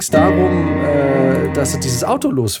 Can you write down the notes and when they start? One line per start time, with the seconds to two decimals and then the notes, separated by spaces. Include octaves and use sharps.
0.13 F2 D#3 D4 D#5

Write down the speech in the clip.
es darum, äh, dass er dieses Auto los